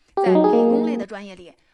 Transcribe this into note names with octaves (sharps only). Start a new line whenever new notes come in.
G4
F#3
D#4
G#4
A#3